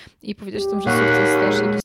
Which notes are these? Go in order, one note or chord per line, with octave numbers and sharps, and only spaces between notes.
G4
D#2 A#2 C#5 F#5
G#3